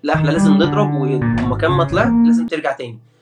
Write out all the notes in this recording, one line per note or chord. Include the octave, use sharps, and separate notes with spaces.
D#3
G3
D3
A#2
G#1
C#3
A1
A#3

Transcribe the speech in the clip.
لا إحنا لازم نضرب ومكان ما طلعت لازم ترجع تاني.